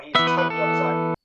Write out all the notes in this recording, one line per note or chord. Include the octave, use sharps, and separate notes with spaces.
E3 B3 E5
B4
B4
A4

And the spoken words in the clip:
He's totally on his own.